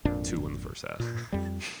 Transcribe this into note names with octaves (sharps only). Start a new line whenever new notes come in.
G#1 F2 A#2 D4
A#2
F2 G3